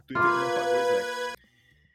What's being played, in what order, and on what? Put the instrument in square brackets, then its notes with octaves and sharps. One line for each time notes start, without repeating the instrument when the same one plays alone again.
[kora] A#3 F4 [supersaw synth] B4 G#6